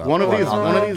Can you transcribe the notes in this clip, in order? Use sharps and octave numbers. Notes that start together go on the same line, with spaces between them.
F#3
G3
G#3
G#3